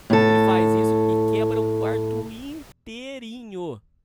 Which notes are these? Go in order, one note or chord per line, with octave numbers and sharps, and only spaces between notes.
A2 A4